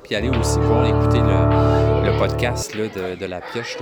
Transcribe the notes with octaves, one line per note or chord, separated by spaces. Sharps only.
D2 A2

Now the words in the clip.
Puis allez aussi voir, écouter le, le podcast là, de, de La Pioche.